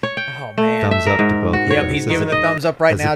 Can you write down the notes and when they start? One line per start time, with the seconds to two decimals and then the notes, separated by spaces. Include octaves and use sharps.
0.03 C#5
0.17 G5
0.58 A3
0.91 E5
1.06 A#4
1.19 G#2
1.53 F#4
1.70 C#5
2.09 D#3
2.32 D#5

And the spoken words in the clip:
Oh man. Thumbs up to both. of Yep, those, he's giving the thumbs up right now.